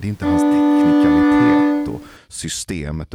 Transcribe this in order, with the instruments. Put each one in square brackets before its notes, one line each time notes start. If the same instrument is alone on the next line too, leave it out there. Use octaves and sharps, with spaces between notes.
[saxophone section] B3 D4